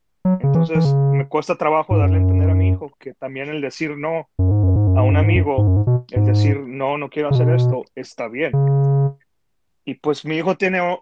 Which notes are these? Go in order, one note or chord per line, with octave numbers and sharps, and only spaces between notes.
F#3
C#3
E3
E3
C#3
G#2
F#2
F#2
G#2
F#2
G#2
F#2
G#2
F#2
G#2
F#2
G#2
F#2
G#2
B2
G#2
C#3
B2
C#3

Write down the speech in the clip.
Entonces, me cuesta trabajo darle a entender a mi hijo que también el decir no a un amigo, el decir no, no quiero hacer esto, está bien. Y pues mi hijo tiene